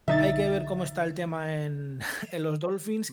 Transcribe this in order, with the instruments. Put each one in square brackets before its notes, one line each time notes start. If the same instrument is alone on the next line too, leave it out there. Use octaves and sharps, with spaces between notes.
[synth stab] B1 D#4 A6 [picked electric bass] D3 [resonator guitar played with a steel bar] E5